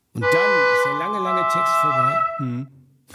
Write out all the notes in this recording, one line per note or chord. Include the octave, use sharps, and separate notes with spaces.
B4 G#5 C6 D6
E5